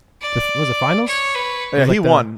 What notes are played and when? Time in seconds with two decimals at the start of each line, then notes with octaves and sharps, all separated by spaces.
0.21 D5
1.07 C#5
1.35 B4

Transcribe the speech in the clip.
the was it finals. Yeah, was like he the- won.